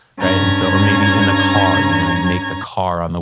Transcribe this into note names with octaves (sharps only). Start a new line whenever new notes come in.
G2 C#4 A#5 G#6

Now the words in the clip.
right? And so, or maybe in the car, you know, you make the car on the